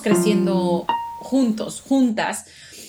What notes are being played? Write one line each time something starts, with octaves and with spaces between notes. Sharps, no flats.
F#2 F3
A#5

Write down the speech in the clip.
creciendo juntos, juntas.